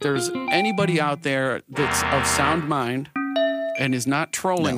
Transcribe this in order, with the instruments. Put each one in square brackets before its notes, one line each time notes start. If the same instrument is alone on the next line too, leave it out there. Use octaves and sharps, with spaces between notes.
[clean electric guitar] G#4
F4
C4
G5
E3
[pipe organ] E2 C3 G3 A#3
[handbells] C#4
E5
D7